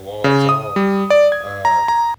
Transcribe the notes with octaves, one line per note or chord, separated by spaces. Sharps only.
C#3
D#6
G3
D5
G#6
A#5
A#5